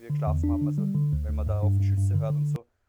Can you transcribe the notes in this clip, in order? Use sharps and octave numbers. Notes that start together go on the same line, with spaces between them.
D3
E2
D4
D3
G3
D3
D2
D2
G2
G2
G2
G2
D3
D3